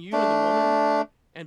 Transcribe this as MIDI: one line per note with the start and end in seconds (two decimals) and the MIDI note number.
0.13 1.02 57
0.13 1.02 62